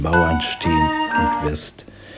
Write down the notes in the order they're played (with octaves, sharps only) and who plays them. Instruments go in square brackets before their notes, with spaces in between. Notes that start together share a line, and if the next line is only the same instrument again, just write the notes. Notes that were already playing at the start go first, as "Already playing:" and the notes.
[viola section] F#5 [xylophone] A5 B5 F#6
[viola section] D#4 A#5
[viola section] A#3 D4 [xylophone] A#5 G6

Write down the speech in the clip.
Mauern stehen und wirst